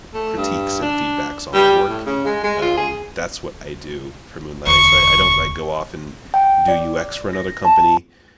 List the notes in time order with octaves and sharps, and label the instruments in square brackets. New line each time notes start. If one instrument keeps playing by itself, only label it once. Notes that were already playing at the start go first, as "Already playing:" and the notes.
[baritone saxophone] A3
G2
D4
G3
A2
C#3
G#3
G#3
F4
G#4
[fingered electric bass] E1 D2 [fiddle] C#6
[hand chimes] G5
D5
A#6
A5